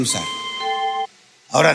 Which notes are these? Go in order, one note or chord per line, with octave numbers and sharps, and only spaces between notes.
C6
A4 G5